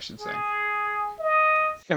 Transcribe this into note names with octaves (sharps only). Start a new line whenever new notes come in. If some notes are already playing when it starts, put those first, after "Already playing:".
G#4
D#5